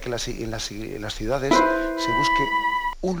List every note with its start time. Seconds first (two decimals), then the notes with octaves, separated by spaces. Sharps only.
1.51 E4 B4 C5
2.01 B5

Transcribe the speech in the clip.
que en las ciudades se busque un